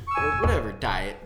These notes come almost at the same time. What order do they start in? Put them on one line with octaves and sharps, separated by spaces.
C#6 E6 G#5